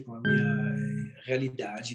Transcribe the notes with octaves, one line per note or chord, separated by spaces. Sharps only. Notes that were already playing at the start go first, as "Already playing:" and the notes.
A#2 D3 G#3 G6